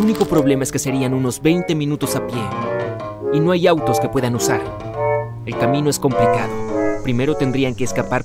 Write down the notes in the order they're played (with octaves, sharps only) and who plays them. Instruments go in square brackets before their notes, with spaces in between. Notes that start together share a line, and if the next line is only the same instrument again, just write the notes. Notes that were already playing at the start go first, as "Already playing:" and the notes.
Already playing: [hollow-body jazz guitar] D2 D3
[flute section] C5 D#5 F#5
[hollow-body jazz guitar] C#2 C#3 [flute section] A#4 D#5 G#5
[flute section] A#4 C#5 F#5
[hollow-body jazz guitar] B1 B2 [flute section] F4 G#4 C5
[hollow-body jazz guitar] C2 C3
A#2
[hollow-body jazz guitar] B1 B2 [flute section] F#4 A#4 D5
[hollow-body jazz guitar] A2
G#2
[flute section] C#4 F4 G#4 C#5
[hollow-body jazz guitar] A#2 [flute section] E4 A4 D5 G5
[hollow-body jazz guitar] A2
G#2
[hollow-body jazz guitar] G2 [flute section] E4 G4 A#4
[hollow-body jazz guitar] G#2
G#2
A2
[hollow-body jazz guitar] A#2 [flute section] A4 D5 F#5 A#5
[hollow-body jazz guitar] B1 B2 [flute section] F4 A4 D5 F5
[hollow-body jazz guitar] A#2 [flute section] B4 D5 F5
[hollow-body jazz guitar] A2
[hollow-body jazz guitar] G#2 [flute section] D#4 G#4 C#5 E5
[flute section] F#4 A4 C#5 F#5
[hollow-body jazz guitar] G2 [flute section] A#4 C#5 E5